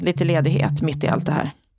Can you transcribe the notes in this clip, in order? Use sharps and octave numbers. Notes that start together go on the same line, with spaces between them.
C#3
D3
F3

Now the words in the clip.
Lite ledighet mitt i allt det här.